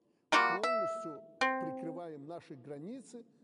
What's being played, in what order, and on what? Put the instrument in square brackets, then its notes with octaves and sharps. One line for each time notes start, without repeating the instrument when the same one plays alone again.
[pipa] G3 A#3 F4 F#4
E5
C4